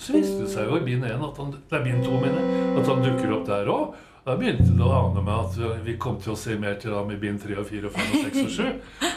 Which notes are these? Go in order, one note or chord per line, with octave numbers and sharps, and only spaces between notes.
G3
F#3 C4 B4
F#2 B2 F3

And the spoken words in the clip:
Så viste det seg jo i bind 1 at han, det er bind 2 mine, at han dukker opp der òg. Da begynte det å ane meg at vi kom til å se mer til ham i bind 3 og 4 og 5 og 6 og 7.